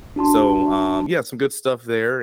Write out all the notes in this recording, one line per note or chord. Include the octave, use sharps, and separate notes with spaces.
D4 F#4 A5 C6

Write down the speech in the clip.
So um, yeah, some good stuff there.